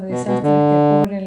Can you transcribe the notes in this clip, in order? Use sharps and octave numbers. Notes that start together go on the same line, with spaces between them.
B2
B2
D3